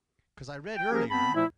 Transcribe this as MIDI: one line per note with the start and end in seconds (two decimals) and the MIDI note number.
0.76 0.87 79
0.92 1.03 53
0.92 1.03 58
0.92 1.03 61
0.92 1.03 67
0.92 1.03 68
0.92 1.03 70
1.10 1.32 59
1.10 1.32 60
1.10 1.32 81
1.10 1.32 83
1.34 1.44 46
1.34 1.44 53
1.34 1.44 57
1.34 1.44 64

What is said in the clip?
because I read earlier